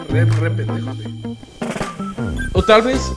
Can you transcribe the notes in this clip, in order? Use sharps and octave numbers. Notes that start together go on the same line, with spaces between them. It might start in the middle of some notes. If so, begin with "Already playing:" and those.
A2 D#4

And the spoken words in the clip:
re, re pendejos. güey. O tal vez